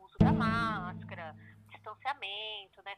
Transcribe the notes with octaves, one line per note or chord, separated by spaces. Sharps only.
G#2 E3 G#3 A3